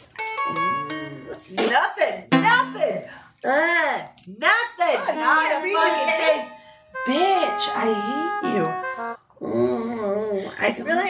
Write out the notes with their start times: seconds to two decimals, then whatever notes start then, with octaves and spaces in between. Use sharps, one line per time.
0.19 A4
0.37 C#5
0.56 C#5
0.90 D#4
2.32 E3 C4
5.14 D#4
5.76 D#5 A5
6.94 C5
7.16 E5
7.34 G#4
8.43 F#4
8.83 C5
8.98 A#3